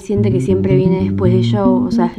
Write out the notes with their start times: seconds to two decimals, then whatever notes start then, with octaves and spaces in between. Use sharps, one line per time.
0.17 A2
0.31 C3
0.50 G2
0.70 C#3
0.85 F3
1.00 G2
1.25 A#2
1.65 B3
1.92 A#3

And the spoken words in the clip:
siente que siempre viene después de Joe, o sea, es